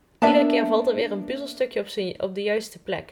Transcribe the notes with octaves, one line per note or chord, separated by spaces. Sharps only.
A#3 B3 D4 E5 A5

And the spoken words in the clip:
iedere keer valt er weer een puzzelstukje op, zijn, op de juiste plek.